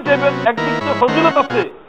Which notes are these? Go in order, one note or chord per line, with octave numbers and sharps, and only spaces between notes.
C3 F#3 B3 C#4
D#3 A#3 B3 E4 A#4
G#2 E4 C#5 B5
D#3 A3 C#4 A#4 C5 F#5
C#4 F#5
B2 F4 F#4 G#4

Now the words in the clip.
যে একদিক থেকে ফজিলত আছে,